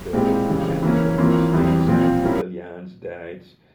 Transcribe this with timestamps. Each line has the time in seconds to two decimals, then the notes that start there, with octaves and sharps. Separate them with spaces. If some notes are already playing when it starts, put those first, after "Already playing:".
0.13 A#2 G#3 C4 E4 G4
0.48 F2 C#3 E3 G3 C4
0.82 E3 A#3 C#4
1.18 F2 E3 A#3 F4
1.53 E2 E3 G3 C4
1.87 A#2 F3 C4 F4
2.23 G3 C#4 E4 A#4